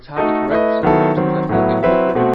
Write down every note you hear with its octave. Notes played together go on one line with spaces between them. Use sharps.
A3 D#4 F#4 A4 D#5
A3 E4 B4 D#5
D#3 F#3 B3 E4 A4
D#3 F#3 C4
A2 F#3 B3 E4
F#3 C4 E4 B4 E5
B2 A3 C4 F#4